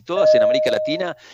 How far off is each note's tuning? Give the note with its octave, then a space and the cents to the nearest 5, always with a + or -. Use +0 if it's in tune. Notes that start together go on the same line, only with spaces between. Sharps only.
D#5 -10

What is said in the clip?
todas en América Latina,